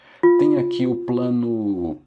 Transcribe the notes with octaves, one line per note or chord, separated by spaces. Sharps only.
F4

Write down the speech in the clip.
Tem aqui o plano